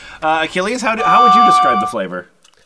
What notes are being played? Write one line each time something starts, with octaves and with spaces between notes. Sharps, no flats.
F#5 D6